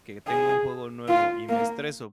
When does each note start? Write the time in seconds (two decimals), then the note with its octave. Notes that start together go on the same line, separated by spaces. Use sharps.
0.27 G#4
1.08 F4
1.49 A#3